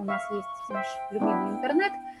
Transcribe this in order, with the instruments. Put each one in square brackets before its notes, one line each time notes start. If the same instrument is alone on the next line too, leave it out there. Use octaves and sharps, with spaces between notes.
[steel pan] E5 F5 [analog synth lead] C#6
[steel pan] C5 E5 [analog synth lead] G5
[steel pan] B3 D4 E4